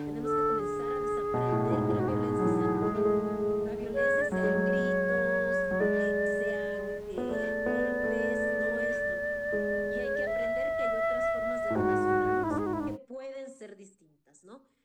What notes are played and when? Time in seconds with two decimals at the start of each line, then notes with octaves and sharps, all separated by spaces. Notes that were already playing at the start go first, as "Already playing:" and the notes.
Already playing: D3
0.22 A4
0.59 G#4
1.34 B2
1.52 A2
1.71 G#2
1.89 G#2
2.00 F#4
2.08 G#2 G#4
2.39 F#3
2.45 E3
2.82 G#3
2.94 A3
3.05 G#3
3.94 C#5
4.21 D5
4.31 F#3 C#5
4.43 G#3
4.55 F#3
5.71 F#3
5.80 G#3 D5
7.18 B3
7.29 A3 D5
7.66 B3
8.04 A3
9.52 G#3
10.04 C#5
10.16 D5
10.27 E5
11.70 A2
11.76 G#2 F#4
12.44 E4
12.51 G#2 D4
12.58 G#4
12.66 F#4
12.73 E4
12.80 D4